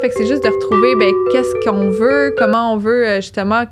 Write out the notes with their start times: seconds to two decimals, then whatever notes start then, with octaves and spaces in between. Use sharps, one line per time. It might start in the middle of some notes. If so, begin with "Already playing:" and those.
Already playing: B4 C5
0.16 G4
0.44 G4
0.72 F#4 D6
0.99 F#4
1.26 B4
1.55 A4
1.82 A4
2.11 A4
2.38 C5 F#6